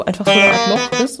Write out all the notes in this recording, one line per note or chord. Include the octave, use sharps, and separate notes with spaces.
G3
A#3
B3
B3